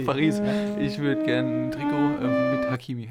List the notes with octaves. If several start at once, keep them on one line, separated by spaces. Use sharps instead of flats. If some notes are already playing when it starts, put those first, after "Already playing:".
G#3
D#4
D4
C4 D5